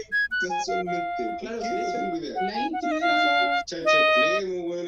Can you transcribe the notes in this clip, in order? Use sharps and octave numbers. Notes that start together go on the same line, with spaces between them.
G#6
F#6
G#5
F5
F5
F5
F#5
G#5
F#5
F5
D#5
F5
D#5